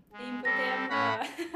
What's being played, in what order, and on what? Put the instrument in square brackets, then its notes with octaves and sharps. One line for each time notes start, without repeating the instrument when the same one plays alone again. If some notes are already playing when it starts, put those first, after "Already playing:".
[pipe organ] G#3
[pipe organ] G3 C4 A4 [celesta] A#6
[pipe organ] A2 F#5 B5 [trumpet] C#4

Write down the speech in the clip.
In potem, uh,